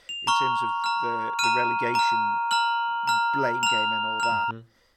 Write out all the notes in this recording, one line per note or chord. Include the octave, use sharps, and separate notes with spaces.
F7
A#5 C#6 F6
A#5 F6
A#5 F6 D#7
A#5 F6
A#5 F6 F#7
A#5 F6
A#5 F6 F7
A#5 F6